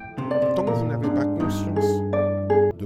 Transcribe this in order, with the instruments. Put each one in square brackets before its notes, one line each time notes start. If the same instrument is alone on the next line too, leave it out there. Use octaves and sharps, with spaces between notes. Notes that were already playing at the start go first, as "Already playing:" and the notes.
Already playing: [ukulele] G5
[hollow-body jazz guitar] C3
[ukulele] D5
[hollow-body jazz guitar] C3
[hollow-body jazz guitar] A#2 [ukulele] A#4
[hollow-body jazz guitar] G#2 [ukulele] D4
[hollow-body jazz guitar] G2 [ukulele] D#4
[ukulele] G#4
D5
G#4